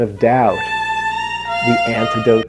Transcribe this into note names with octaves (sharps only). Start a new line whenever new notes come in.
B4
A5
A#5
F5
D#5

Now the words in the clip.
of doubt, the antidote